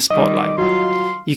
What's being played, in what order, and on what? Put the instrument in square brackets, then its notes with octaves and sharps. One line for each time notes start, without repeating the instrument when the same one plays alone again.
[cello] D#3 G3 [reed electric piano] D#5 [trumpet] D6
[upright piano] F#3 F4 [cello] F5 [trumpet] C6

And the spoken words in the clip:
spotlight. You